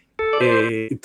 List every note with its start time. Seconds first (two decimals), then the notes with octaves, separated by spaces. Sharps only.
0.19 A4
0.33 D5
0.41 C5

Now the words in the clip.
eh,